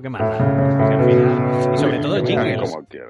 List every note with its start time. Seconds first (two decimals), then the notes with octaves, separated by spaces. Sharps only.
0.20 A2
0.40 C#3
0.58 C#3
0.79 A2
0.99 B2
1.77 D3
1.97 D3
2.16 B2
2.36 A2